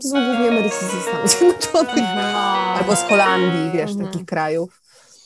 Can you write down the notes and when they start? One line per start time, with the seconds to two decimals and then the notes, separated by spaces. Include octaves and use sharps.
0.13 C#4 F#5
0.32 A#3 F5
0.50 F#3 D#5
0.69 D#3 C#5
0.87 C#4 B4
1.05 A#3 A#4
1.25 F#3
1.42 C#3
1.60 D#4 A#4
1.79 B3
1.88 F#5
1.97 F#3
2.15 B2
2.35 A#2
2.53 B3
2.70 F3
2.89 A#2 F5
3.07 A#2 D#5
3.26 C#4 A#4
3.45 F#3